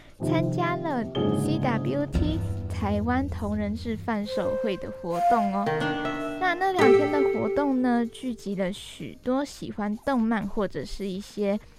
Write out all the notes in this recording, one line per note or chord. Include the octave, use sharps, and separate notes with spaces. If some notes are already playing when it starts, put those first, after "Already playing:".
C3 D#3 F3 C4
F#1 G#2 D3 C#4 G#4 G7
E2 G2
C5
F5
D#3
D4
E5
G4 A4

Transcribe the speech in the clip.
参加了 CWT 台湾同人志贩售会的活动哦。那那两天的活动呢，聚集了许多喜欢动漫或者是一些